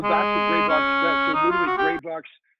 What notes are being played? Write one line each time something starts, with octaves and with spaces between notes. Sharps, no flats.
G#3
C#4
D#4
F4
F#4
G4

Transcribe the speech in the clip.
that's what GraiBox does. So literally GraiBox